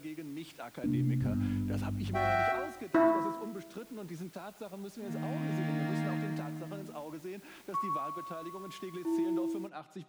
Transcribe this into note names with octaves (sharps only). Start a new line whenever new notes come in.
C3 A#3 D4
G#1 G2 B3
F#4 E5 G5
E4
D#3 A#3
C#6
E4